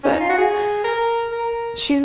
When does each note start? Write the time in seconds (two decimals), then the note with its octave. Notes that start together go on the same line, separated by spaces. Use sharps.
0.04 C#4
0.12 D#4
0.20 F4
0.30 F#4
0.38 G#4
0.84 A#4
1.32 A#4